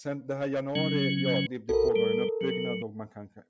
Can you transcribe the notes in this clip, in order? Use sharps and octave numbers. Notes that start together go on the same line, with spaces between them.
C#3 F#3 C#4
B1 F#4 A4 A#4
G3
F#3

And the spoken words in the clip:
Sen det här januari, ja, det, det pågår en uppbyggnad och man kan